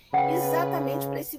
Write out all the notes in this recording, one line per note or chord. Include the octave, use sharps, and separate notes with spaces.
C#3 B4 F#5 G5